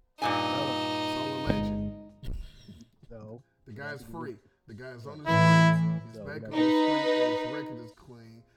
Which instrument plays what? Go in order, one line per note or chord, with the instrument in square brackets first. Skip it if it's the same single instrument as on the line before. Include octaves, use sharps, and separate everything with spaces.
[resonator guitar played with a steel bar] G2 A#2 G#5 [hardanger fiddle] D#4
[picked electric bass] G1 C3 G#3
[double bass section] A2 E3 [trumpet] E4
[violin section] D#4 B4